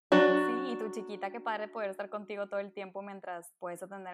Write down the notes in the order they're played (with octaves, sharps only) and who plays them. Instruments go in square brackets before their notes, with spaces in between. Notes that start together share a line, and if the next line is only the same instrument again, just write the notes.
[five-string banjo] F#3 D4 F#4